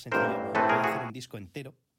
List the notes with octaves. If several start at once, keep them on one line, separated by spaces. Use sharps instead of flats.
A1 G2 E3 A#4 C5
A2 E3 A3 C4 A4 B4
G#4 A#4
F#4 G#4